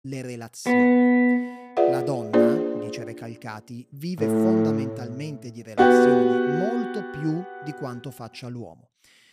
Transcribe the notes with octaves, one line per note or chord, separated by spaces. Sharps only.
B3
F4 G#4 B4 D5 E5 F#5
A#3 D4 F4 G#4 C5 D5
A2
B3 F#4 G4